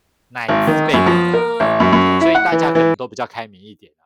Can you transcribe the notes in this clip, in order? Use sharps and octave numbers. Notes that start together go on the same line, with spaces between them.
G#1
D#3
F#2
F3
A#4
A1
F#2
F#2
E4
F#5
E3
E3